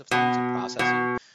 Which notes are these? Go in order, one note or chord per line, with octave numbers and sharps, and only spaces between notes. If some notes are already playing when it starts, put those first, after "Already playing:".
B2
B2